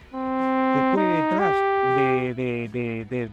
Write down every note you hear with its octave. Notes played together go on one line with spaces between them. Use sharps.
C4
D#4
G4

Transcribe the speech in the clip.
después detrás de,